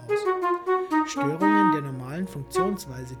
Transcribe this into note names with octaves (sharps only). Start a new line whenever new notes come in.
G#4
F#4
F4
F#4
D#4
C#4
D#4
F#4